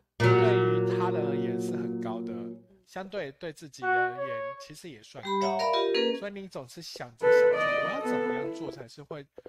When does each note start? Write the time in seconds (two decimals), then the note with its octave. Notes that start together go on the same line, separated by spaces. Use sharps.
0.20 A#2 F#3
3.82 F#4
4.18 C#5
5.23 G3 G4 B5
5.41 C#5 E5 F#5 A#5
5.59 A#4 D5 E5 F5 B5
5.73 F4 G4 A#4 D#5
5.94 A#3 C#4 G#4 A#4 B4
7.22 A4 B4
7.55 D5 D#5
8.00 B3 A4
8.42 E4